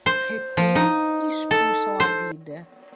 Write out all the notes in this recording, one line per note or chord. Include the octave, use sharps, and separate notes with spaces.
C5
F3
D#4
A4
C5